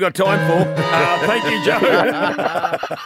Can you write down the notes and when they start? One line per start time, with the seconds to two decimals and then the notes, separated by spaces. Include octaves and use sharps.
0.25 D#3 C5 C#5
0.76 E3 F3 G#3 A#5 B5
1.42 D4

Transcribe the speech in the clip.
got time for. Uh, thank you, Joe.